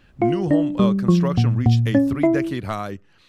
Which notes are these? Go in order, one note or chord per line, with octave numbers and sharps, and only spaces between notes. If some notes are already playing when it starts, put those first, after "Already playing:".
F4
D4
G3
F3
A#2
A#2
C#4
E4